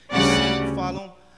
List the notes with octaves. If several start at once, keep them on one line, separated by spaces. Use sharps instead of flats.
D2 C#3 G3 C#4 D5 F#5